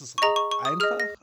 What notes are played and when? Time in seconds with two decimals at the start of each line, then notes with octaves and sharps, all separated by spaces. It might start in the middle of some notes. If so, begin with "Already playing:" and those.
0.18 C#6
0.22 G#4 D#5 A#5
0.36 C#6
0.51 C#6
0.65 D#6
0.80 G#4 F6
0.83 D#5
1.00 A#6